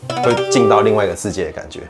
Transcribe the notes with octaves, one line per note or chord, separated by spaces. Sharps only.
E4
B3
G3
A#4
G4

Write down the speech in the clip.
会进到另外一个世界的感觉。